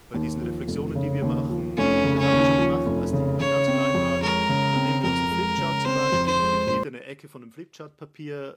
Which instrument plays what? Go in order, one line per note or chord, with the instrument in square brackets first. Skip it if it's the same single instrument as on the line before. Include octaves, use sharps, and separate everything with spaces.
[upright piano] D#2
F3
F1
C#3
D#2
F3
[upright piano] F1 [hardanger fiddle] C#4
[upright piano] C#3
[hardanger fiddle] C#4
[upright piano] D#2
F3
F1
C#3
[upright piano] C#3 [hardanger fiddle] C#5
[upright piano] C4
F2
[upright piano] G#3 [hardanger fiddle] A#4
[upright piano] C#3
C4
[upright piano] F2 [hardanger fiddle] A#4
[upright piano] G#3
C#3
[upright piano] C4 [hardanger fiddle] C5
[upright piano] F2
[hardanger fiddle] C5
[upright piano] G#3
A#2